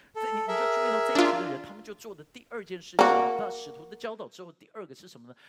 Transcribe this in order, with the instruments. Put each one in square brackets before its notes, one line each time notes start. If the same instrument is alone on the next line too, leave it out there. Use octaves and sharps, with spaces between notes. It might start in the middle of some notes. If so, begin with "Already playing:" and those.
[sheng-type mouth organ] A4
G#4 A#4 E5
[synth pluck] D4 F4
[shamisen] A#3 F#4